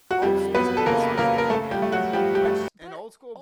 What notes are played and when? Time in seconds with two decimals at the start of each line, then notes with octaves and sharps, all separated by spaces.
0.11 F#4
0.22 F2 G3 G4
0.54 F#3 B3 B4
0.77 A4
0.86 C#3 A#3 A#4
1.18 C#3 A#3 A#4
1.38 A#4
1.50 A3 A4
1.71 G3 G4
1.82 A3
1.92 F#3 F#4
2.13 F3 G3 G4
2.35 G3 G4
2.45 A3